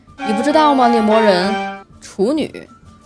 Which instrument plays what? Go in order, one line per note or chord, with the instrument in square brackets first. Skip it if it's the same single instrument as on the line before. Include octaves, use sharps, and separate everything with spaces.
[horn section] C#4 [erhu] G5
[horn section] A#3
[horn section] A#3 [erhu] G#5
[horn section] G#3 [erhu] A#5
[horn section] G3 [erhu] G5